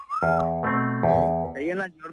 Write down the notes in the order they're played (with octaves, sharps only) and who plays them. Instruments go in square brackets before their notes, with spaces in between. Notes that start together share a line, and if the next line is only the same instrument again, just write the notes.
[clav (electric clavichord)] E2
B2 A3 C4
E2